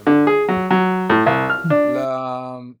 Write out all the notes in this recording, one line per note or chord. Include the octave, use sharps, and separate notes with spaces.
D3
G#4
F#3
F#3
A2
C2
F6
D4